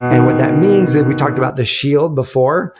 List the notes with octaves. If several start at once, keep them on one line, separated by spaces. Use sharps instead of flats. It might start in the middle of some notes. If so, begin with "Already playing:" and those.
Already playing: B2
D#3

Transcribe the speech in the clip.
And what that means is we talked about the shield before.